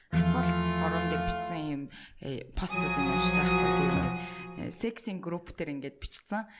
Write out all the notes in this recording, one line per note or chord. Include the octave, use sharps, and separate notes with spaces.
E2 E3 F3 A3 F4
A#1 F3 F#3 F#4 G#5 D#6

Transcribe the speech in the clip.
асуулт форум дээр бичсэн юм э, постуудыг уншиж байгаа хгүй тийм ингээд сексинг групп дээр ингээд бичсэн.